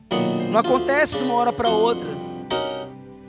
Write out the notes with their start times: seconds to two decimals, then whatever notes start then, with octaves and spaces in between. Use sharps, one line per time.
0.11 B1 A#2 D#3 B3 C#5
0.64 D2 F4
1.12 C#3 D4
1.65 F2 F#4 C6
2.51 C#4 D#4 F#4 A#4 C#5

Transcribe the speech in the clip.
Não acontece de uma hora para outra.